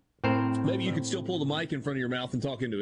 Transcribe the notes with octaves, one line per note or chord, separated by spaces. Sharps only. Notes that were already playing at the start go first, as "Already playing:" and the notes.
A2 C4 A#4 C5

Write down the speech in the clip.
Maybe you could still pull the mic in front of your mouth and talk into